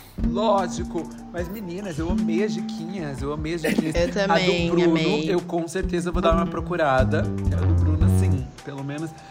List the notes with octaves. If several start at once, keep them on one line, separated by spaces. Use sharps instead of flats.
A3
A#3
A3
F3
F3
F#3
G3
F#3
E3
G#2
G2
F#2
F2
F#2
F2
F#2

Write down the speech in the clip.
Lógico. Mas, meninas, eu amei as diquinhas. Eu amei as diquinhas. Eu também, A do Bruno, amei. eu com certeza vou dar uma procurada. Que a do Bruno, assim, pelo menos